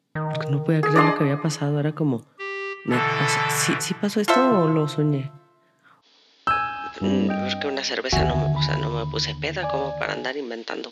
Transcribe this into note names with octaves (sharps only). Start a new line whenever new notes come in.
D#3
G#4
D4 D5 D#5 C6
G4
B2 D3 E3 E4 A4
F4 A4 C5 E5
G#5 E6 G6
G2 G3 C4
D#5 G5
D#2 D3 F#4 E5 G#5
B5
D5 G#5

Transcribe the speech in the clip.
porque no podía creer lo que había pasado. Era como, net, o sea, ¿sí, ¿sí pasó esto o lo soñé? Mm, porque una cerveza no, o sea, no me puse peda como para andar inventando